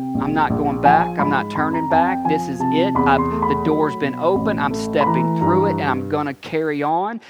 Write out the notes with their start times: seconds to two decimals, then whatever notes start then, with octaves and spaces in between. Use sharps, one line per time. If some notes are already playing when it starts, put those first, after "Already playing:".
Already playing: C3 G5
0.15 A#1
0.50 A#1
0.84 F3 G#5
1.19 G#2 B5
1.55 F2 B5
1.73 A#5
1.90 F2 A5
2.08 G5
2.25 F3 G#5
2.60 C3 A5
2.95 E2 B5
3.18 C6
3.31 A3
3.42 B5
3.65 F#3
4.01 B2
4.35 A1
4.70 A3
5.01 B5
5.06 E3 A#5
5.41 G2 A#5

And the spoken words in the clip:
I'm not going back. I'm not turning back. This is it. I've, the door's been open. I'm stepping through it, and I'm going to carry on,